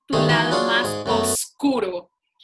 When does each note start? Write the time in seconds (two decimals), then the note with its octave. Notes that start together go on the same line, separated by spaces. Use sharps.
0.13 G2 D#3 G#3 A3 G#4
0.29 E3 G#3 D#4 F#4
0.51 F#3 D4 F4 G#4 C#5
0.84 G#2 G#4
1.06 F#2 F#3 A3 B3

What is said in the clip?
tu lado más oscuro